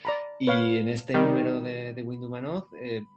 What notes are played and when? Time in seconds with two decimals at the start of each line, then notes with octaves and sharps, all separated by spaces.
0.05 D5 A#5 B5
0.47 B4 C#5 F5
1.14 D#3 G3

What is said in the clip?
Y en este número de, de Windumanoz eh,